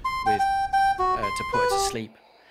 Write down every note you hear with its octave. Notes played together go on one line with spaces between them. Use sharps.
C6
G5
G5
G5
F#4
C6
B4
G4